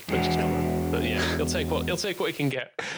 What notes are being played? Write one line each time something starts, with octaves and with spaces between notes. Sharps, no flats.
E2 G#3 F#4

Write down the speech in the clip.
Klich has got that, he? But yeah, he'll take what he'll take what he can get.